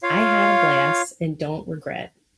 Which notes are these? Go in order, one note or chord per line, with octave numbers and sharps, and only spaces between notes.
F4 C#5 F5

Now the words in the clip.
I had a blast and don't regret